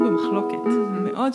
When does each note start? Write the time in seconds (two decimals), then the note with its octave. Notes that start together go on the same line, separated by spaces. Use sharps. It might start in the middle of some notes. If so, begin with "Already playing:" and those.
Already playing: E4 G#4
0.23 B3
0.66 G#4